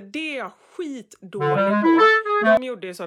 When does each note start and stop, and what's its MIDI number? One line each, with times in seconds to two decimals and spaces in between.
1.40 1.54 50
1.56 1.67 55
1.69 1.80 56
1.82 1.98 64
1.98 2.15 69
2.26 2.39 68
2.43 2.55 57